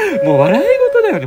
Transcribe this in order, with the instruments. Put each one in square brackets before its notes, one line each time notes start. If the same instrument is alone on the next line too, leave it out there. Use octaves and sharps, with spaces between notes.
[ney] C#5